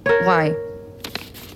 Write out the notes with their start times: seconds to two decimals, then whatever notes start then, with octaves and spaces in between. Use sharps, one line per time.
0.06 A#4 C#5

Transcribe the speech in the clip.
Why?